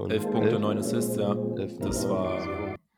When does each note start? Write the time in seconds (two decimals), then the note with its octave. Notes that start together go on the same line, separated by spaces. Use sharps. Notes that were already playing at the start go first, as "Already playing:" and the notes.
0.17 D#3 G#3 A#3 F4 A4 C5
0.62 F#3 A#3 C#4 E4
0.85 A#2 F3 G#3 C4
1.81 A#2 D#3 G3 C4 E4 A#4
2.24 F2 E4 F#4 D5 C6 D6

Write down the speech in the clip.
Und 11 Punkte, 9 Assists, ja. 11, das 9, war. So